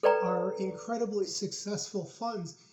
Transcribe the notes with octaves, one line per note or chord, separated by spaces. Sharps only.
A4 B4 D5 G5 A#5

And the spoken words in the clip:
are incredibly successful funds